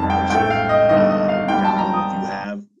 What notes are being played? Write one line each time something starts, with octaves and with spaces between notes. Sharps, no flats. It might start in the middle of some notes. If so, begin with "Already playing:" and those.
Already playing: F1 F2 D#3 G3 A5
G5
A#1 A2 A3 G5
F5
D#5
G1 G2 D#3 A3 D#5
D#5
F5
D#2 D#3 G3 G5
A5
A#5
D#6